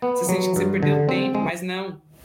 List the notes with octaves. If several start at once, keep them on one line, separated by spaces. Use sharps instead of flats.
B3
F#3
G2
D3
C4
G#3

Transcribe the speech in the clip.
você sente que você perdeu tempo, mas não,